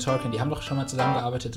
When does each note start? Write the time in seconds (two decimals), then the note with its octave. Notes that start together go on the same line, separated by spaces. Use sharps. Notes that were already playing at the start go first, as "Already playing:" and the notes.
0.08 D4
0.67 E5
0.99 B2 F#3 G3 A3 C4 G4